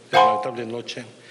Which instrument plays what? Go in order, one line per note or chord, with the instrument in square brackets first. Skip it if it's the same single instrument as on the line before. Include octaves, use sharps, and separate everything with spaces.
[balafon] C5 F5 F#5 G#5 B5 C6